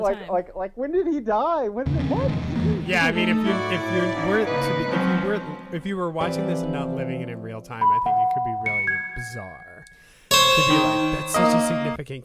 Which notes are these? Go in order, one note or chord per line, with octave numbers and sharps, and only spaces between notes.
D#2 C#3
D#3 F3 C4 C#4
F2 D3 D4
F#2 B2 D#3 G#3
D#2
F2 E3 G#3 A#3
A3 D#4 A4
G#2 E4 F#4 D5
A2
G#2 C#4
C#3 A#3 D#4 B4
F3 F#3 G#3 C4 C#4
E3 F3 C4 G4 B4 D5
B5
F#5
C#7
G#6
C5 C#5
D#3
A#3 D#5